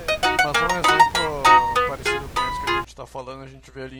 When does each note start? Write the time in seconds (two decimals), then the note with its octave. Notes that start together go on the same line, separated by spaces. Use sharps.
0.08 D#5
0.23 D#4 F#4 F#5
0.39 F#5
0.54 A#3 G#5
0.69 A#5
0.84 D#4 B5
0.88 F#4
1.00 A#5
1.15 A#3 B5
1.45 D#4 F#4 A#5
1.76 B3
2.06 F4 G#4
2.36 B3 B5
2.67 F4 G#4